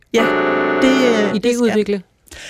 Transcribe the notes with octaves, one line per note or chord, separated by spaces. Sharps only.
C3 F#3 G#3 A3 C4 D4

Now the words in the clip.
Ja. Det, øh, I det, det udvikle.